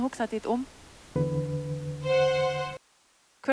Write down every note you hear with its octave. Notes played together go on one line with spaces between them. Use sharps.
E2 D3 B4
C5 F#5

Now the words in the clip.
hoksa ditt om? Hva